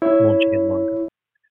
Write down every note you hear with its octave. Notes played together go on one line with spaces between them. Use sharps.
E4 C#5